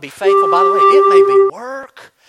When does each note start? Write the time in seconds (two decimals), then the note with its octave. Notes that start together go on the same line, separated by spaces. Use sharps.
0.24 G4